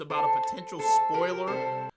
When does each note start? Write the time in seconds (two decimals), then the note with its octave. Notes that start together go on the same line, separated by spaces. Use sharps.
0.10 A4 C5
0.79 A4 C5
1.14 G4 A#4
1.47 C3 G3 A4 C5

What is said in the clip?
about a potential spoiler